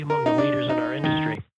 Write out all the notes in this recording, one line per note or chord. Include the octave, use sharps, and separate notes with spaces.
A#4
D#4
D4
D#4
D#3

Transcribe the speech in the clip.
among the leaders in our industry.